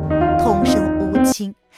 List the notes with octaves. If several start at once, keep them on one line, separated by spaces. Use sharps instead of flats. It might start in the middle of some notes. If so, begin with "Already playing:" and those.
Already playing: F1 D#2 D#3
D#4
F4
C4
D#4
C4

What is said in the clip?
通身乌青，